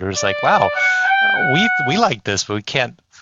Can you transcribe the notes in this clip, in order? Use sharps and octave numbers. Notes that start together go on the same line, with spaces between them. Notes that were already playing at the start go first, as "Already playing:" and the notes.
D5
F#5
G5
F#5